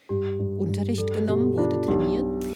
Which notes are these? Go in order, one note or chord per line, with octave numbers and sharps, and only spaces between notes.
G2 G4
G2
G2
G3 A4
B2 G4
D4 F4
B1 G4
D4